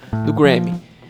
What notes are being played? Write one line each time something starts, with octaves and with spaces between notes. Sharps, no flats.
A2
F3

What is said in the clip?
do Grammy.